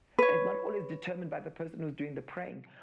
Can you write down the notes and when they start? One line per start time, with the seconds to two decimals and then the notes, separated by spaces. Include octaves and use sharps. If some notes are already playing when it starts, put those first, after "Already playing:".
0.19 B4 C#5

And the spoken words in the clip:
And it's not always determined by the person who's doing the praying.